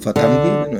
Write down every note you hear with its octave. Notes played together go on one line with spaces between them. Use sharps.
D3